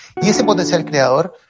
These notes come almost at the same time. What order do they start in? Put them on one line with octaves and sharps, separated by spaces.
F#4 A3 E3 F4 D4